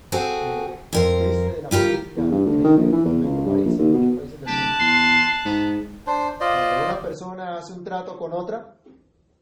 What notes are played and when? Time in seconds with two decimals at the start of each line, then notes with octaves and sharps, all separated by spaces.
0.12 C4 F#4 G#4 A4
0.93 F2 A#4 C5
1.71 G3 F4 G4 A#4
2.17 E2
2.32 G2
2.46 D2
2.64 D#3
2.76 A#1
2.92 E3
3.05 E2
3.24 C#2
3.46 G2
3.65 A#1
3.78 D#2
3.93 B2
4.47 D1 G4 A5 F#6
4.80 E2 C6
5.45 G#2 B3
6.07 D4 C5
6.41 F4 C5 D5 D#5